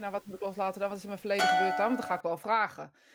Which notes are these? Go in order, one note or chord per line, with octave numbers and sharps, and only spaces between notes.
D4 E5 F#5 F#6